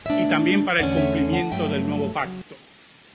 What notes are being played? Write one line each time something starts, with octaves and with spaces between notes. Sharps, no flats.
B2 A3 D4 C#5 E5
E2 D3 A3 C#4 D5 F#5
C#5 E5
F#5 A5
G2 F#3 A3 E5 G5
C#3 F#3